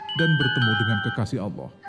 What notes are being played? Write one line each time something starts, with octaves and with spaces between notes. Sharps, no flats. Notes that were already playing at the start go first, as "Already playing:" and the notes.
Already playing: A5
F#7
G6 G7
F#6 F#7
E6 G6 G7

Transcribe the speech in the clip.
dan bertemu dengan kekasih Allah